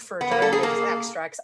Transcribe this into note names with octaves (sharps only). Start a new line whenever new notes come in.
B3
A#3
A4
G#4
A#3